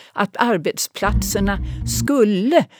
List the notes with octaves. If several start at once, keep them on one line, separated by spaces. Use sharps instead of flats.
D1 A#1
G3
F1 C#4
B1
A#2
A#2 A#3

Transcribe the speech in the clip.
att arbetsplatserna skulle